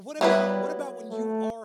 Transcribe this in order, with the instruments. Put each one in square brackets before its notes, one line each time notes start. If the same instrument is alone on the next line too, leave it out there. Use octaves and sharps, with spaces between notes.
[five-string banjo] F#3 B3 E4 G#4 B4 [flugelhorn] G3
[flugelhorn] A3